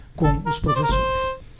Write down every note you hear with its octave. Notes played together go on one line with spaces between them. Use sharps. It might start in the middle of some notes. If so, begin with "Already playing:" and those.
A4
A#4
D5
C5
A#4
C5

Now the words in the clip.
com os professores.